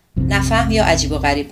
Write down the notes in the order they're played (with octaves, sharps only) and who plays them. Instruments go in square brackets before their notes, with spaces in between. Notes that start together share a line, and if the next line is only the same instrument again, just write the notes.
[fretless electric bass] A#1 F2 C3